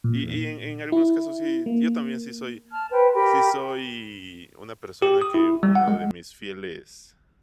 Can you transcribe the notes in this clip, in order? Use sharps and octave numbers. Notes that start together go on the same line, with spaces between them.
A#2
E4
A#3
A5 F6
B4 C5 G5
G4 A#4 G5 B5
G4
D#6
E4
G3
F#5
G#3